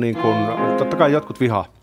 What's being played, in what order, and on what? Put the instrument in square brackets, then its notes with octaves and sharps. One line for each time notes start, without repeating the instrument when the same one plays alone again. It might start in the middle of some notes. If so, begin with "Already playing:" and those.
[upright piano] E3 [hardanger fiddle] F4
[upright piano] G#3 C4 F4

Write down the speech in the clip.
niin kuin, totta kai jotkut vihaa